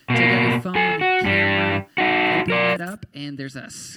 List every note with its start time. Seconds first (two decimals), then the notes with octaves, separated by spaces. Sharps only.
0.10 B2 A#3
0.76 A4 G#5
1.01 F#4
1.25 G2 G3
1.98 D#4 F#4
2.50 A#4 D5